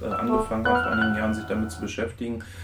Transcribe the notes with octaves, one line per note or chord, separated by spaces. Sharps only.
E6
A3
B3 F#6
F6
E6
F6
F#6